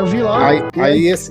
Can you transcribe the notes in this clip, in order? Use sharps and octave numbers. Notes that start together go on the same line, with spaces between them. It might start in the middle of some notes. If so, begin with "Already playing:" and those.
Already playing: A4 C#5
B2
A2 G#4 B4